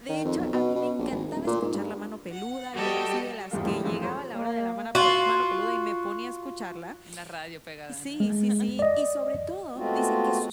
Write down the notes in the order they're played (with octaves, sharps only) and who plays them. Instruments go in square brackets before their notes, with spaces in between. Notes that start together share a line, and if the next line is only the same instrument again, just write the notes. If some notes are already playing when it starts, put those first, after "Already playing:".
[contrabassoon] D#3
F2
B1
B2
B2
A#1
G#1
D1
A#2
G#2
G2
[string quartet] F#5
G3 F#4 G4 A4 D#5
[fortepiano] E2 G#2 G3 F4 A#4 F5
A2 D3 F3 G3 E4
F2 E3 G3 G#3
F4 C5 C#5
[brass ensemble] A#3
[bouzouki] F4 F#4
[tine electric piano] G#3
D5 D#5
[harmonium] G#3 A3 B3 C4 F4 F#4